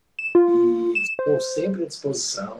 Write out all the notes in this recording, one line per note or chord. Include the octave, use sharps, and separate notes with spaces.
E7
F4
E7
C5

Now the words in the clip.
e estou sempre à disposição.